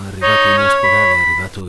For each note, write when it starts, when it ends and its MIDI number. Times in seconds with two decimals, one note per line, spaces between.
0.22 0.57 63
0.22 1.11 73
0.58 0.75 61
0.84 1.42 83